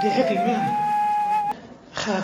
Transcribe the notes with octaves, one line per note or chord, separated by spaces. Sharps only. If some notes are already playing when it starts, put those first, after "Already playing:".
Already playing: G5
E5
F5
F#5
G5
G#5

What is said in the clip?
de Happy Man ga